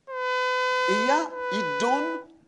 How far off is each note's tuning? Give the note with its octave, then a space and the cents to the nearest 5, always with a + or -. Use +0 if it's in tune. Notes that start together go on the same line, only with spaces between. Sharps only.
B4 +40
B4 +10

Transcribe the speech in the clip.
Et il, il donne